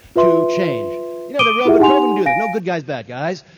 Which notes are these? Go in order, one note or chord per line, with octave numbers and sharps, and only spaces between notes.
F4 B4 E5 C6
D6 D#6 D7 D#7 G7
E4 F4 G4 G#4 E5 F#5
D#4 G4 F#5 G#5 C6 F7
F5 G#5 A#6 D7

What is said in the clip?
to change. You know, the robot programmed to do that. No good guys, bad guys.